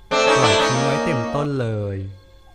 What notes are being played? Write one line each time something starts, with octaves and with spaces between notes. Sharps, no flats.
A3 C4 D4
C#4 D#4
D4 E4
C#4 D#4
A#3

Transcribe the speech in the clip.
ปล่อยทิ้งไว้เต็มต้นเลย